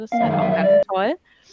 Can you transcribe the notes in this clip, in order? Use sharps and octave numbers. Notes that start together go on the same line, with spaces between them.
F5
F#2 D#3 E5
F5
E5
E5
D5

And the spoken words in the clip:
Das ist halt auch ganz mhm. toll.